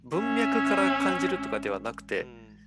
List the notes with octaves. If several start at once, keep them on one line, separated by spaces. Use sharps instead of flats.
C#4 E5